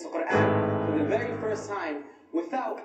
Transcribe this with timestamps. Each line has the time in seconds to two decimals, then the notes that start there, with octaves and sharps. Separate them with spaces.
0.30 G#1 A2 G#3 B4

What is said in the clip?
to Quran for the very first time without